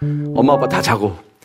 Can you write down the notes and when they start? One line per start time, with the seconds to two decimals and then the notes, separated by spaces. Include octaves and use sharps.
0.02 D3
0.35 C4
0.51 C#5